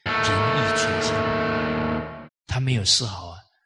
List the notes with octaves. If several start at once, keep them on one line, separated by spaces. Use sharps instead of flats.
D#2 A3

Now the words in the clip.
仁义存心，他没有丝毫啊